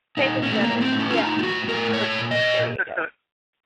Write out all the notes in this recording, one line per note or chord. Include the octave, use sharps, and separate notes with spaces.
A#2 D#4
A2 C#4
A3
A#3
A2
C4
A2
C#4
F4
A2 D#4
F4
A2 F#4
A2 A#4
A#2 C#5
A#2
D#5
A#2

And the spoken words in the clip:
Paper shredders, yeah. There you go.